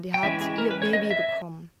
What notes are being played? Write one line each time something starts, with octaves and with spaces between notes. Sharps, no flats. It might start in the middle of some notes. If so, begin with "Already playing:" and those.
G5
E3 G#3 C#4 E5
G#4
A#4
B4
C#5
D#5
E5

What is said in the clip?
Die hat ihr Baby bekommen.